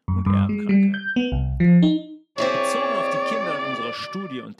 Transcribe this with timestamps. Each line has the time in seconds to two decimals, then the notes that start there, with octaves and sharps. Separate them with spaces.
0.08 F#2
0.26 G2
0.49 G#3
0.69 G3
0.94 G6
1.16 B3
1.32 C2
1.60 F3
1.82 D#4
2.38 C4 E4 G#4 C#5 D5